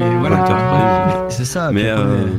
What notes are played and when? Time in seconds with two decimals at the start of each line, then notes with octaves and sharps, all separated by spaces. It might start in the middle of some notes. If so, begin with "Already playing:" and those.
Already playing: F3
0.25 F#3